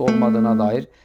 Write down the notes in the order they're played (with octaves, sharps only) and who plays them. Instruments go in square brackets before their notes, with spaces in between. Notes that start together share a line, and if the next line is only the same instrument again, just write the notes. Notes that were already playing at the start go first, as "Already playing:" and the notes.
[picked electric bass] A3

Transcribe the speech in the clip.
olmadığına dair